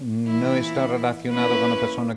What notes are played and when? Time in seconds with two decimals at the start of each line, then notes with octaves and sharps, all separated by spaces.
0.25 A#2 E3 E4
1.30 A#3 C#4 E4 B4